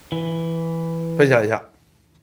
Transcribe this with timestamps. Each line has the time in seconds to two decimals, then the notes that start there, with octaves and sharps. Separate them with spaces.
0.12 E3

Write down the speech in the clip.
分享一下。